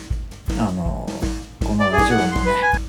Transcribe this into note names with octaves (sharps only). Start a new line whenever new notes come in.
D5
G#4
F#5
C6
B4
G#5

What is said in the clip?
あのこのラジオのね